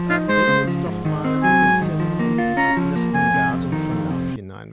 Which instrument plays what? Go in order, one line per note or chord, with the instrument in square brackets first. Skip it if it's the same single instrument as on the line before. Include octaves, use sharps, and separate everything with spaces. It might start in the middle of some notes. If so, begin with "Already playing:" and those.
Already playing: [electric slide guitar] F3
[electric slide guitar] D#4 [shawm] F4
[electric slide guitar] G#3 [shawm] C5
[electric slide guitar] C#3
F3
G#2
D#3
C4
[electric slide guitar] F#3 [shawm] G#5
[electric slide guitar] G#2
D#3
F3
A#3
F4
[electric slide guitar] C#4 [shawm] A#5
[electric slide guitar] F3
A#3
[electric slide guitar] F2 [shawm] G#5
[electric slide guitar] C3
F2
D#3
F2
C3